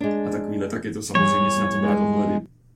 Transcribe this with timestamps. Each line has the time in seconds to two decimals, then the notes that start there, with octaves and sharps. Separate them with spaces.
0.01 G#3 D4
1.15 E2 G3 C#5
1.78 G#3